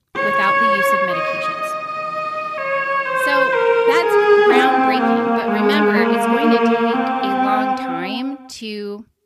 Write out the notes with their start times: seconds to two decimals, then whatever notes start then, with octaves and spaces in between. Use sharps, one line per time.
0.16 C#5
1.12 D#5
1.61 D#5
2.58 C#5
3.06 C5
3.55 A#4
4.03 G#4
4.52 C4
5.00 A#3
5.49 G#3
5.97 A#3
6.94 C4